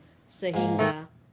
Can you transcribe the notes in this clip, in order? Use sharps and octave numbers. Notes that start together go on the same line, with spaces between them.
G#2 A#3
D#3 A3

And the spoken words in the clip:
sehingga